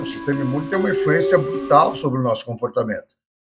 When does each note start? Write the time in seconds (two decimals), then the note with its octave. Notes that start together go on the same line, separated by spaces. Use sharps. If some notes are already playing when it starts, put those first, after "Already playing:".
Already playing: C#4 E4
0.33 C#4
0.73 F#4 G4
1.13 C#5
1.54 C#4